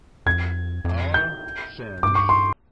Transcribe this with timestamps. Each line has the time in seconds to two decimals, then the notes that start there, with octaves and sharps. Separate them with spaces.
0.26 F2 G#6
0.85 F2
1.14 G6
2.03 G2 D6
2.15 C#6
2.29 C6